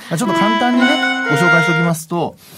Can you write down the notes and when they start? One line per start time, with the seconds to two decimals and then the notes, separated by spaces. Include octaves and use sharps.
0.25 E4
0.77 C4 F#5
1.26 A#4 F5